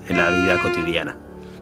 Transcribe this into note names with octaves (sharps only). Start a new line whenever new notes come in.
F4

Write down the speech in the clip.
en la vida cotidiana.